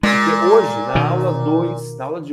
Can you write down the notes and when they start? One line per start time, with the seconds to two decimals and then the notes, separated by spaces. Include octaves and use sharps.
0.03 A#2 G#3
0.95 B2 D#3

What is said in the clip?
porque hoje, na aula 2, na aula de